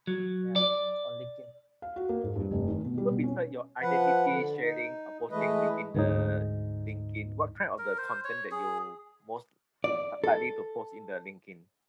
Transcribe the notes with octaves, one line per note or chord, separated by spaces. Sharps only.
F#3
D5
F5
F#4
A#3
G#2
G2
F1
D#3
B2
G3
B2
C#4
F3 B4 F#5
D3
D#4
E3 G#3 A3 B4 D#5
D2 G#2 D#4
A#4
C5
C#5
G#4
D5
A4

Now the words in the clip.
Mhm. Yeah, on LinkedIn. So beside your identity sharing, uh, posting the, in the LinkedIn, what kind of the content that you most likely to post in the LinkedIn?